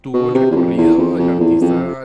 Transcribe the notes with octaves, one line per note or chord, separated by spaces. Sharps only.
B2
C3
E2
F2
E2
F2
F2
E2
F2